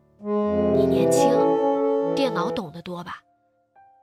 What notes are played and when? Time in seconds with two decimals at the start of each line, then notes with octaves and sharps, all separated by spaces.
0.21 G#3
0.44 F2
0.66 C3
0.90 E3
1.12 C#4
1.34 A4
1.57 C#4
1.79 A4
2.02 E3
2.24 E3